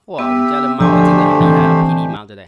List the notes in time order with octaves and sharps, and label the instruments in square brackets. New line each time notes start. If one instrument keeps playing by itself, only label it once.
[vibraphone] B3 [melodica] G4 E5
[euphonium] D3 [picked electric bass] F3 [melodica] A3 G4 C5 [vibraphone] D#5 G#5
[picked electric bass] E3 C4